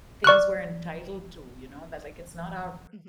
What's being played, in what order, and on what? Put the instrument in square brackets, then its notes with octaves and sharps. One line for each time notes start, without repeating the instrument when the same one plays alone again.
[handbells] D5 C#6 F6 F#6